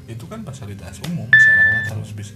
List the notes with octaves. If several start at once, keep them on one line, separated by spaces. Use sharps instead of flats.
A6